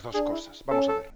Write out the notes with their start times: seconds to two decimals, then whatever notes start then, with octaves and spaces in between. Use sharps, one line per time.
0.14 D4 G#4
0.32 E4
0.70 C#4 A4
0.88 A4